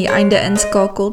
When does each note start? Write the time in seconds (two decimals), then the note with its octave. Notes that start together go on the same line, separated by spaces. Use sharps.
0.08 G#3 C#5
0.32 B2
0.55 G#3 D#5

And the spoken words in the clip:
die einde inskakel,